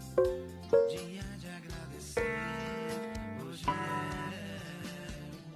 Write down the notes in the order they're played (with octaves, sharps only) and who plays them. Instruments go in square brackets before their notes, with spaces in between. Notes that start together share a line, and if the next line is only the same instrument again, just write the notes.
[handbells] F#4 C5
A#4 C#5
[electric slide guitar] A3 [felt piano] A#4
[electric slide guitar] D3 F#3 [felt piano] B5